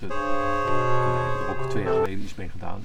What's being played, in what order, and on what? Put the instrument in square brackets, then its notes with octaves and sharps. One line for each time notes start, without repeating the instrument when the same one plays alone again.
[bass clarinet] G2 [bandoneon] G#4 C5 C#5
[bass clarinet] B2
C3
[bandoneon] C3 E3 C4 [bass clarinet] A4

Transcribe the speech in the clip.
eh, en wij hebben er ook twee jaar geleden iets mee gedaan.